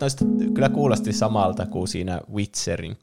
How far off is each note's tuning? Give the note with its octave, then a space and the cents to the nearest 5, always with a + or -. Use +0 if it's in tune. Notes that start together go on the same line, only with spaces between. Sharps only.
G#3 +30 B3 -35